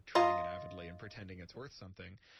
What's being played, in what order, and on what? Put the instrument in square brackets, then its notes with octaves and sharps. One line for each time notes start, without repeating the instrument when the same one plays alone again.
[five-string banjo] F4 D#5 A#5